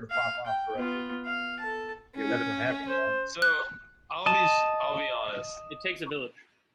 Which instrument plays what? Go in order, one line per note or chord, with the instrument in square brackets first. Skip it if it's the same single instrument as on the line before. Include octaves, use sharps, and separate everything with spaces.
[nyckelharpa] F5
G5
B3 F4
F5
A4 A5
[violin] C#4
[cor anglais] C5
[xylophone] F#6
[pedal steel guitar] D#5 A5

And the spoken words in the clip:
to pop off correctly. It That's what happened, right? So I'll be I'll be honest. It takes a village.